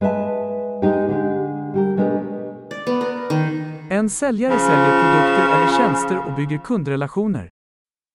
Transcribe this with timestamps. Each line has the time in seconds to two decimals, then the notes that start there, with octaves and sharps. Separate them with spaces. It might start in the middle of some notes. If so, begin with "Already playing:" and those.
0.01 G#3 B4 C#5 E5 A5
0.82 G#3 D#4 G4
1.09 D3 G#3 G4
1.74 G3 G4 A#4
1.97 B2 G#3 A3 D4 G4 A#4
2.71 D5
2.87 B3
3.01 A#4
3.30 D#3
4.48 C#3 F3